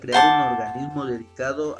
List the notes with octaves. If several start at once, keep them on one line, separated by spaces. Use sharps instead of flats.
C5 F#5 A5 D6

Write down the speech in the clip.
crear un organismo dedicado